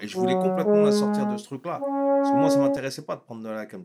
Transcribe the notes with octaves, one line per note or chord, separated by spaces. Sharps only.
F#3
G#3
C#4